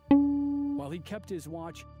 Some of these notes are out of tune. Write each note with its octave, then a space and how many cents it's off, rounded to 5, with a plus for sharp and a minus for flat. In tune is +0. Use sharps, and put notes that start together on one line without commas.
C#4 +45